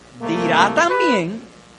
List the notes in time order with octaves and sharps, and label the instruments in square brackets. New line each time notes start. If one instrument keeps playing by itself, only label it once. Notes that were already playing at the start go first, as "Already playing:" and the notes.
[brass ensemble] C2 A3 A#3
[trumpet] B4